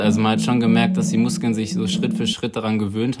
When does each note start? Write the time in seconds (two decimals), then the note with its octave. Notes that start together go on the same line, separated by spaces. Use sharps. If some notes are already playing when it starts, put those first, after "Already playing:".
0.04 E3 A3
0.35 E3
0.66 F#3
0.98 E3 A3
1.29 E3
1.50 E3
1.71 F#3
1.92 E3 A3